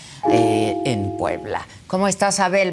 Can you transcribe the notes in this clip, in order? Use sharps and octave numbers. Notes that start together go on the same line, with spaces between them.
D#4 E4 F#4 G#4 F5 G#5